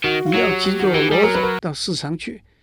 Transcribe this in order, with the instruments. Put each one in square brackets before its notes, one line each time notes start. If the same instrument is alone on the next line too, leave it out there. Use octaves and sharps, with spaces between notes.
[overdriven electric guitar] D#3 [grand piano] F#4
[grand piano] F4
[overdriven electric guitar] F#3 [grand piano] F#4
[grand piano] G4
F#4
G4
[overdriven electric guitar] D#3 [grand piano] F#4
[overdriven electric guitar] E3 [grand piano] G4
[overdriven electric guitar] G3 [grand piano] G#4
[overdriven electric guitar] F#3 [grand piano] A#4
[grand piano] B4
A#4